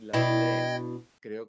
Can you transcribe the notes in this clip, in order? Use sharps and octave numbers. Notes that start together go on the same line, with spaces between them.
B2 D4 E4 D#5 G5 G#6